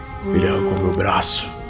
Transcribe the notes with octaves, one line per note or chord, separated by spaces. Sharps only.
G3